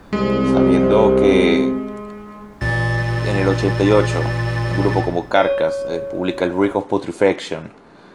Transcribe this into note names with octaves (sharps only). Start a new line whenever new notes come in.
C2 C3 G#3
A1 A#2 A6
C#5